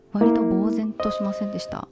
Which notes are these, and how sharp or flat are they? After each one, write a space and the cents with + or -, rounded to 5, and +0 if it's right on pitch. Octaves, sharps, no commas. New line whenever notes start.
A#3 +0 E4 -30
C5 +0 D#5 +0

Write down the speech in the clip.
割と呆然としませんでした？